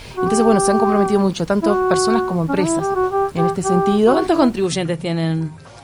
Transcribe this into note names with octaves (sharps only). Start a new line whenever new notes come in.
F#4
G4
E4
F#4
C#4
D4
E4
G4
F#4
G4
G4
G4
F#4
E4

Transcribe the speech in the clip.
Entonces, bueno, se han comprometido mucho, tanto personas como empresas, en este sentido. ¿Cuántos contribuyentes tienen?